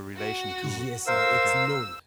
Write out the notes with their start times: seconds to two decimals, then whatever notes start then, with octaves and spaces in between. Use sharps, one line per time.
0.17 F#4
1.07 A#4 C5 F5 E6